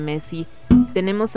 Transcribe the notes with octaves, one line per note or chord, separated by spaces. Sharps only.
B3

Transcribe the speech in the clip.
Messi, tenemos